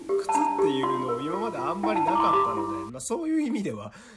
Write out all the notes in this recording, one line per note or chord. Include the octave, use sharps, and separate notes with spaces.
G4
A5
D4 A#5
G4
F4 C6
A#4
F4
F4
E4 G5
A5
E4 A#5
D6
C6
D6
G4 C6
E4